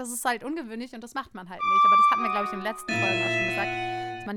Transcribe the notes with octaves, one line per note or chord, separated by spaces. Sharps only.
D6
G#3 F#4 D#6
A#2 E4 F4 E5 A6 D#7
F#5